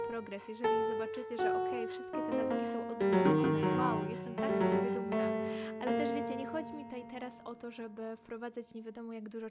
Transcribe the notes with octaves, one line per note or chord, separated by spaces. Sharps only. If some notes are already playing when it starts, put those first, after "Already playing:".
Already playing: A#4
A4
F#4
D#4
C4
A#3
G3
F#3
D#3
D#3
F#3
A3
G3
F#3
G3
A3
A#3